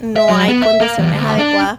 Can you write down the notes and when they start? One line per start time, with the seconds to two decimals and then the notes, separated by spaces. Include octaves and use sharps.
0.16 E5
0.29 F#3
0.48 B3
0.62 E5
0.80 A#3
0.99 E2
1.13 D2
1.39 D4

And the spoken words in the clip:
no hay condiciones adecuadas